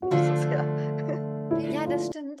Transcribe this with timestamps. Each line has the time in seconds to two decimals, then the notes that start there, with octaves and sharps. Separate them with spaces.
0.02 F#4
0.11 D3 F3 A3 D4 F4
1.51 E4
1.69 E4
1.86 F4